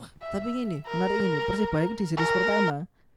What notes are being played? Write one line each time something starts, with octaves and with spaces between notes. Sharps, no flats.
E5
A#4
A#4